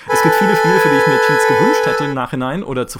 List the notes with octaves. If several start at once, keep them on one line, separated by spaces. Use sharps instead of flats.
A4 B4 G#5 B5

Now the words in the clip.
Es gibt viele Spiele, für die ich mir Cheats gewünscht hätte im Nachhinein oder zu